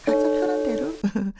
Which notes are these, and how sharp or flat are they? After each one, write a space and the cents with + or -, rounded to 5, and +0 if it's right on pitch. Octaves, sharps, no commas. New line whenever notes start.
D#4 -40 A4 +0 C#5 +0